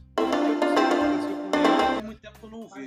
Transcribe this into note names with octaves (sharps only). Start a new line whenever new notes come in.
C4 E4
D4 F4
D4 F4
C4 E4
D4 F4
D4
C4 E4
C4